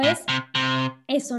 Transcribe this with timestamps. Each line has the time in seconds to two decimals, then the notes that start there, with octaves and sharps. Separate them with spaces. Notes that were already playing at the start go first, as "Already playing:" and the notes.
0.03 A2
0.29 C3
0.55 C3